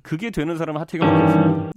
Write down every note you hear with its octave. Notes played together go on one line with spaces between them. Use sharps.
G2 D#3 E3 G3 C#4